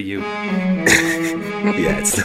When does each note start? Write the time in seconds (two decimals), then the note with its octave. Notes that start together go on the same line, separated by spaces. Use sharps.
0.18 G#3
0.48 F#3
0.77 E3
1.38 G#3
1.67 G#3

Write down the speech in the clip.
you. yeah, it's